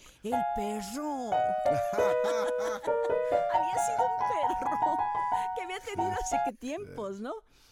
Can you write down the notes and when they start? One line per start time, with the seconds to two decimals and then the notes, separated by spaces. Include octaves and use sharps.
0.32 F5 G#5
1.32 D#5 F#5
1.65 D5 F5
1.98 B4 D#5
2.87 A#4 D5
3.10 B4 D#5
3.32 D5 F5
3.54 F#5 A#5
3.76 F5 G#5
3.98 F#5 A#5
4.20 G#5 B5
4.43 F#5 A#5
4.65 G#5 B5
4.82 F#5 A#5
4.98 G#5 B5
5.15 G#5 B5
5.32 F#5 A#5
5.98 F#5 A#5
6.32 F5 G#5